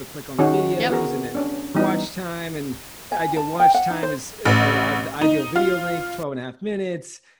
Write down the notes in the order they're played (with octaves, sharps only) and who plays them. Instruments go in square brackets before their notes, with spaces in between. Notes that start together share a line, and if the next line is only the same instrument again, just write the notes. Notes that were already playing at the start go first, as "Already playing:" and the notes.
[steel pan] D#3 C#4 D#4 F#4 G#4
B3 F#4 G#4 A#4
C#4 D4
E3 G3 B3 D#4
[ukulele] G#5
A5
G5
F#5
D#4
C5
[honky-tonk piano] A1
D#4
F4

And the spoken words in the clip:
to click on the videos, yep. and then watch time and ideal watch time is or uh, the ideal video length 12 and a half minutes.